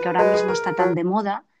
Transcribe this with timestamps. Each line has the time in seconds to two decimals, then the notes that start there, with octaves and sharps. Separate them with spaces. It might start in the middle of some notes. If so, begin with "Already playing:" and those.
Already playing: B4
0.19 G#3 B4
0.34 G#4
0.48 A#4
0.79 F#3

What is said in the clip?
que ahora mismo está tan de moda